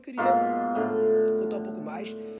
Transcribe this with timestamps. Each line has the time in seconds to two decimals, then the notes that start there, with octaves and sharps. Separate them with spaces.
0.17 G#2 B2 A#3 F4
0.75 A2 D3